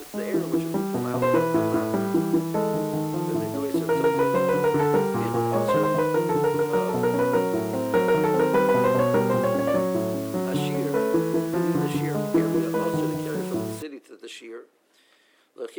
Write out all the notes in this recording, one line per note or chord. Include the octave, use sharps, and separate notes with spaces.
G#3
E3
E3
G3
B2
B2
C5
E3 B4
A2
A2
G3
E3
E3
G#3 A4
D#3
D#3
F3
A2
C#4
E3
A#4
C#3
A#4
C#3 B4
F#3 C5
B4
D3
A#4
D3
A4
G3 A#4
A#2
A#2
G#3 C#5
C5
D#3
C5
D#3 B4
F3 A#4
A4
D3
A#4
D3
A#4
F#3 A#4
A4
B2
A#4
C#4
B4
F#3 A#4
A2
C4
F#3 A#4
A#4
D#3
A4
C4
A#4
G3 B4
B4
B2
C5
B2 C#5
G3 A#4
A#2 C5
C#5
C#4 C#5
D5
F#3 C#5
A2
C#4
F#3
D3
C#4
A3 B4
E3
E3
F3
D3
D3
G#3
E3
E3
G#3 B4
D#3
D#3
F#3
A2